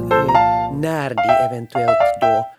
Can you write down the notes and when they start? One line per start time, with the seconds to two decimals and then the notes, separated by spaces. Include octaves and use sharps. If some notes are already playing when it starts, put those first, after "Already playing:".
Already playing: C2 A#2 F3
0.11 A4 C5
0.28 A#5
0.35 F5 A5
1.18 F5
1.29 E5 G5
1.75 F5
1.88 E5
2.00 D5 F5
2.22 E5 G5